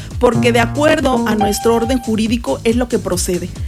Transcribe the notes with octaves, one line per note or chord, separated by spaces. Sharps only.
A#2
A#3
G5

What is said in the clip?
porque de acuerdo a nuestro orden jurídico es lo que procede.